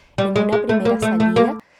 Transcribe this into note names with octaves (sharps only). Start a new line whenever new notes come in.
G3
G#3
G#3
A3
A#3
A3
A3
A#3